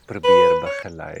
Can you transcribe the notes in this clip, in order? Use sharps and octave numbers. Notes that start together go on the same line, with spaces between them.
B4
C#5